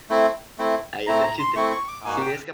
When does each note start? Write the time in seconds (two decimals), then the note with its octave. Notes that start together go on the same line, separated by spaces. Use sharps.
0.10 A3 C4 E4
0.58 A3 C4 E4
1.07 A3 C4 E4 A#5
1.24 A#5
1.39 C6
1.55 A3 C4 E4 C#6
1.72 C#6
1.88 D6
2.05 A#3 D#4 F#4 G#5
2.21 G5